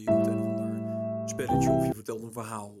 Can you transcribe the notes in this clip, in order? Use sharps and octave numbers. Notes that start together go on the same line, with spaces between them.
A2 G3 E5
C2 C3 E3 G5
E5